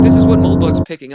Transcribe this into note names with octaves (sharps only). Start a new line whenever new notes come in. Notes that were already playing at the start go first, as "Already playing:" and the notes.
Already playing: G1 F2 C3